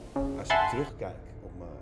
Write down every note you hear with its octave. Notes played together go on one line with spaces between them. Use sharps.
C#3
E5 F#5 G#5 A5 B5 C6